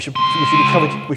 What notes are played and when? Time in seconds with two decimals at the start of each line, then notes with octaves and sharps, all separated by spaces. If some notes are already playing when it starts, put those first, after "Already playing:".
0.16 C#2 C6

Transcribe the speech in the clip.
should, we should encourage, we